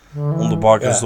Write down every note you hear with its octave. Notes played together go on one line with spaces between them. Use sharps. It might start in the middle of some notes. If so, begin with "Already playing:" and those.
D3
E3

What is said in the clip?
onder Barkers Ja.